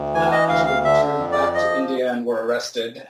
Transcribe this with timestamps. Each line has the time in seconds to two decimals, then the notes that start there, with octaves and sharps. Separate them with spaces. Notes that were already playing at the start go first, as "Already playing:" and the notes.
Already playing: D2
0.14 E3 G#5
0.32 D#5
0.49 D2 F5
0.66 F5
0.85 D3 E5
1.19 F2
1.32 D5
1.54 F3 D#5